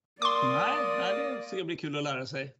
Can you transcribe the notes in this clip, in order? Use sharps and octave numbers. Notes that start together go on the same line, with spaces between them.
A#3 D5 C6 D6 D#6